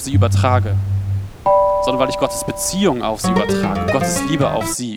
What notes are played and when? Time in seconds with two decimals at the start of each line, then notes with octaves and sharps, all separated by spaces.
0.14 G2
1.46 D5 G5 B5
3.24 F#3
3.36 A#4
3.49 G3
3.63 E3
3.75 F2
3.88 D#5
4.01 F3
4.16 C#4
4.41 D#3
4.61 E4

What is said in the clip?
sie übertrage, sondern weil ich Gottes Beziehung auf sie übertrage, Gottes Liebe auf sie